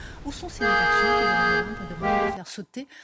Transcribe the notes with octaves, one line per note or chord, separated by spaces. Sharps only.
A#3 G#4 G6
G#3 A#3 G4